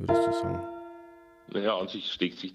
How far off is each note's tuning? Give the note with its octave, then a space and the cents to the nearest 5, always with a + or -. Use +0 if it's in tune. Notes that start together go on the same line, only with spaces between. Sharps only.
F4 -40 A#4 -30 E5 +0